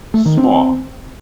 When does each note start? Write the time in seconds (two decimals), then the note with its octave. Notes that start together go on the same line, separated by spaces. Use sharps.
0.14 A3
0.25 D#3
0.37 C4